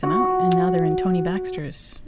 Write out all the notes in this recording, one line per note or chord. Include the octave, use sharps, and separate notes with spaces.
F#4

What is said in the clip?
them out, and now they're in Tony Baxter's